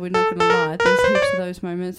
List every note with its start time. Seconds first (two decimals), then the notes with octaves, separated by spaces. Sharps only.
0.14 A4
0.40 A4
0.50 A#4
0.80 A#4
0.86 B4
0.99 B4
1.04 C5
1.15 D5
1.22 C#5